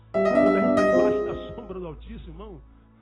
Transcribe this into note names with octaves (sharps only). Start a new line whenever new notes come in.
G3 E5
D#5
B3 D4 E5
G3 E5
B3 D4
G3 D#5
C4 F4 G#4